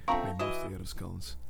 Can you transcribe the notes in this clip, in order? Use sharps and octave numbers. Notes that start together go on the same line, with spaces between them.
A3 C4 F5 A5 A#5 C#6
E3 E4 F#4 D#5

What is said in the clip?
made mostly out of skulls.